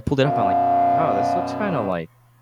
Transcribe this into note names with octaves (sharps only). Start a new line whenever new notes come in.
F#2 B2 F5